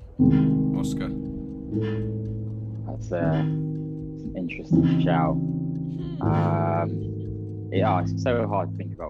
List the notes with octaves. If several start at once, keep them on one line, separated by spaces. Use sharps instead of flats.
C2 C3 D#3 G#3 C4
A2 G#3 D#4 A4
D#3 F#3 C4
E2 C#3 F#3 C4 D#4
G#2 D#3 F#3 A3
G#2 E3 C4